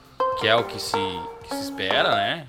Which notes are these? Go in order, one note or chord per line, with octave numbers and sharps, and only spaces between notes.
C5
A#3
G3
A#4
C#4
G#3
F5